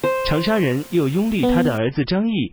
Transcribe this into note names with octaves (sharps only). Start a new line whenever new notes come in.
C5
B3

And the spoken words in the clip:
长沙人又拥立他的儿子张翼